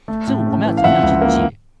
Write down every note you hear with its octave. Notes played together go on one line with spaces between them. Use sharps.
A3
A2
C#4
E3
F5
F3 E5 F#5
C#2
A#3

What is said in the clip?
这个我们要怎么样去解？